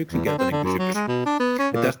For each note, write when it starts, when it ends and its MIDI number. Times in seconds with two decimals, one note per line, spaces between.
0.12 0.24 40
0.26 0.33 50
0.38 0.47 60
0.51 0.63 50
0.64 0.77 42
0.78 0.91 54
0.94 1.06 56
1.08 1.22 47
1.25 1.37 62
1.40 1.54 59
1.59 1.69 61
1.74 1.90 46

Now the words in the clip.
yksinkertainen kysymys. Ja tästä